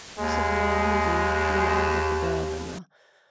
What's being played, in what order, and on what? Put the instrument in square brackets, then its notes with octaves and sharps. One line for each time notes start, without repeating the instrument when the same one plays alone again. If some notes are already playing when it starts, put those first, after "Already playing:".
[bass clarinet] D#2 [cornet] G#3